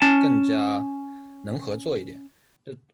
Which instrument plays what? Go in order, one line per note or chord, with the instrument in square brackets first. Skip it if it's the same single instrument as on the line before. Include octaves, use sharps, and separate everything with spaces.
[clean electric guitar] C#4 A5